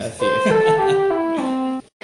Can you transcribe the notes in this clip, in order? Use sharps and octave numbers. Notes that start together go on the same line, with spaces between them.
C5
A4
G4
E4
C4